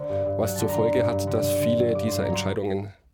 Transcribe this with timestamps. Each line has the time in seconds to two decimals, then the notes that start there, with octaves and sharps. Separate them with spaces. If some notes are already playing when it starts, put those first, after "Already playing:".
Already playing: D3 A#4 C5
0.09 G2
0.25 G2
0.42 F#3 F#5
0.56 D3 A5
0.69 A#5
0.77 D3 C6
0.94 G2
1.10 G2
1.27 D3
1.44 D3
1.62 D3
1.78 F#3
1.95 G2 D6
2.08 G2 C6
2.21 A#5
2.30 F#3 C6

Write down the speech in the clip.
was zur Folge hat, dass viele dieser Entscheidungen